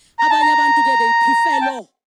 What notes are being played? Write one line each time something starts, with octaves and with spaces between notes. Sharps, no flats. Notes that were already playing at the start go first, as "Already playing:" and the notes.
A#5
A5
A#5
A5
G5